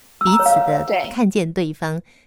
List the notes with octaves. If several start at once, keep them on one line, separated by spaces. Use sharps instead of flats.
E6
A#5
E6
C#5
F5